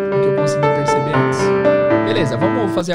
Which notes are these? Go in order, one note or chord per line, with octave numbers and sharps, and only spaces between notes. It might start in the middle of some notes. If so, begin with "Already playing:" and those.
Already playing: G3 D4
G3
D4
A4
A4
C3
G3
D4
A2
A2
A2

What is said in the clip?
do que eu consegui perceber antes. Beleza, vamos fazer